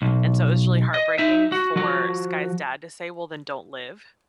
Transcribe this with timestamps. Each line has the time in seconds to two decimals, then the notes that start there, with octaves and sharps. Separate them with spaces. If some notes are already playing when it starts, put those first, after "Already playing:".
0.02 B1
0.94 D#5
1.18 D#4 E5
1.52 F#4
1.76 F3 F#4